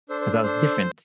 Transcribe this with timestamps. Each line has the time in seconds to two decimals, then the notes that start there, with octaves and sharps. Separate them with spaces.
0.09 D4 A4 C5
0.21 C5
0.33 A4
0.43 D4 A4 C5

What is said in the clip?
because I was different.